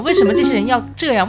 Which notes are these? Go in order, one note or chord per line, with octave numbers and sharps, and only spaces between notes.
F#4
G4
C#5
F4
C#4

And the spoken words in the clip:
为什么这些人要这样？